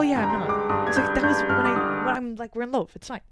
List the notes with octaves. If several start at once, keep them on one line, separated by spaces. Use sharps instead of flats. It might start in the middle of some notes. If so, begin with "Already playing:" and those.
Already playing: D3 G5
G2
A#5
C6
G#3
D6
G2 D#6
G#6
G2 G6
G2 G6
G2 F6
D6
D3 D#6